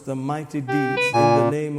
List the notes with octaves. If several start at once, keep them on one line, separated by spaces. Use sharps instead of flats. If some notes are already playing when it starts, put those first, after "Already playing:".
G4
B4
A#2 G#5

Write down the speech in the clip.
the mighty deeds in the name